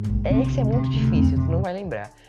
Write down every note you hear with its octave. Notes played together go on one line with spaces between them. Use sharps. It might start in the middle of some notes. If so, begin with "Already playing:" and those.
Already playing: G#2
A#1
C3 C4
D2
C3
D2
F2 C4
C3